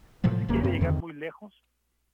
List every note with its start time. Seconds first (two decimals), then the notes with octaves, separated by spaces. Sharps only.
0.24 A2 C3 F3 F#3
0.49 E1 E2 C#3 A#3
0.63 F#2 C4
0.81 E2 D3 D#3